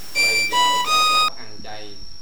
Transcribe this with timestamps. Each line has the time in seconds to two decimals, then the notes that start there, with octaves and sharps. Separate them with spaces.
0.16 D7
0.53 B5
0.87 D#6